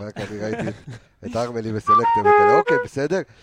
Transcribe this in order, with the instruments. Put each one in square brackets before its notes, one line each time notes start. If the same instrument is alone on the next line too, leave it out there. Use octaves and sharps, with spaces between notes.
[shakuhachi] D6
A#5
G#4
B4